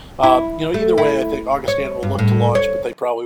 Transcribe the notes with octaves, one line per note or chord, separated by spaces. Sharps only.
E4
A3
E4
C#5
G2
A2
C#5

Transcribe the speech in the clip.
Uh, you know, either way, I think Augustana will look to launch, but they probably